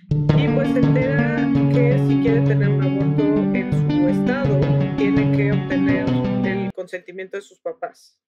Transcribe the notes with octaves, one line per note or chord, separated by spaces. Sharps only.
D3
D3
A#3
C#4
D3
D3
A#3
C#4
C#3
C#3
F#3
C#4
C#3
C#3
F#3
C#4
D3
D4
G3
B3
D3
D4
G3
B3
C#3
C#3
F#3
C#4
C#3
C#3
F#3
C#4
B2
B2
G3
A#3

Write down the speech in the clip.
y pues se entera que si quiere tener un aborto en su estado, tiene que obtener el consentimiento de sus papás.